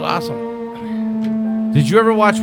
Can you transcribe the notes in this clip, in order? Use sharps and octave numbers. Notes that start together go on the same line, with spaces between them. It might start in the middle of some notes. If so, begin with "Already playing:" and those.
Already playing: A#3
A3
A3